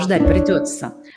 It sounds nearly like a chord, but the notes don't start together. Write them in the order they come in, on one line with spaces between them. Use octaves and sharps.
E4 D4 C#5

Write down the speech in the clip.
ждать придется.